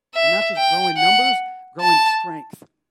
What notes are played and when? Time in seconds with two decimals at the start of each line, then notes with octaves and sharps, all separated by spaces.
0.15 E5
0.57 G5
0.98 F#5
1.80 A5